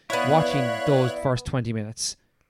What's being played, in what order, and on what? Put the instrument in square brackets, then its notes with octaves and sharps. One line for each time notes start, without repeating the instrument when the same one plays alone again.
[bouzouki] B3 F#5 [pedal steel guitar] E4 [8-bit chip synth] C#5 F#6 [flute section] D5 F5